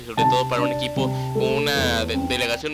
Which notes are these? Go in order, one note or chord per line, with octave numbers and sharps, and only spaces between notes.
C3 A5
D4
C3
A3
E2
C4